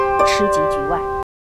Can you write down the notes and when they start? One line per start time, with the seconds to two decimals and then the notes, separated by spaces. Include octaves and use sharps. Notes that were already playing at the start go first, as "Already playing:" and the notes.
Already playing: G4 C5
0.19 D5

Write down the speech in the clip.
吃及局外。